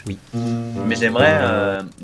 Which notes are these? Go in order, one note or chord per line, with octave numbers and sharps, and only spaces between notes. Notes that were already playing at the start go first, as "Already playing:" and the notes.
A#2
G2
G2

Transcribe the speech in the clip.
Oui. Mais j'aimerais, euh,